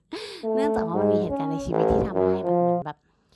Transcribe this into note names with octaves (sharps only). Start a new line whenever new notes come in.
A3
G#2
C#4
A1
F#2
F3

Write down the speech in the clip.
เนื่องจากว่ามันมีเหตุการณ์ในชีวิตที่ทำให้แบบเหมือนแบบ